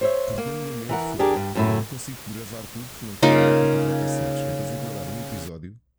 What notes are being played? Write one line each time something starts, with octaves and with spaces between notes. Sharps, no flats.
C5 C#5 E5
A#3
E3 A#4 F#5
D4 G4 G#4 A#4 D5
G2
F#2 A2 E4
C#3 A#3 D#4 F4